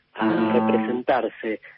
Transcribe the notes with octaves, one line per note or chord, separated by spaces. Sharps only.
A2
F3
A2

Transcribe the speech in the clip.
a representarse